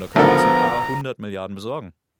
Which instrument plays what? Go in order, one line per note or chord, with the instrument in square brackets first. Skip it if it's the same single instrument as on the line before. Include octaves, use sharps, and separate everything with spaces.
[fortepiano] G#1 D3 A4 [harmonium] F3 B3 A#4 [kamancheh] A#5